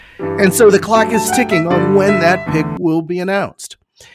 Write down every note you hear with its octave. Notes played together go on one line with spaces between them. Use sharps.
G2 E3 G3
G2 F#3 A3 A5
A5
F#5
G5
E5
G2 D3 G3 D5
E5
E2 D3 A3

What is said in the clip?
And so the clock is ticking on when that pick will be announced.